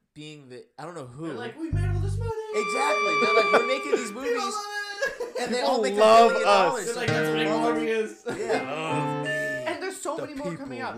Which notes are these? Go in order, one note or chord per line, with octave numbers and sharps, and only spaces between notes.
G1
G#4 D6
A#6
C5
F6
A#5
D#3
C4 C7 D#7
D3 C4 A4 A5
D#5 A6 F7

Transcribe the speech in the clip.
being the I don't know who They're like, we made all this money. exactly. They're like we're making these movies and they People all make love a billion us. dollars. They're so like, let's people make love us. Yeah. love me. And there's so The many more coming out.